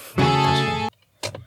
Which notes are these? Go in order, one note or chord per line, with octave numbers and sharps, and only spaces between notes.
C#3 F#3 A3 G#4 A4